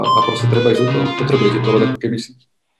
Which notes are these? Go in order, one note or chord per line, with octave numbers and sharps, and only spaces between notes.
C6
D5
A#2
B4
D#5
C#3
F4
C#2
G#3
B1
G#3
C3